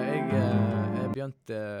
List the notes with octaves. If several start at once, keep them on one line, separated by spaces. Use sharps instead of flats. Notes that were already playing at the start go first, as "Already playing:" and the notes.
Already playing: E3 A3 C4 E4 G4
G#2
G#2
G#2 F#3 A3 D4 F4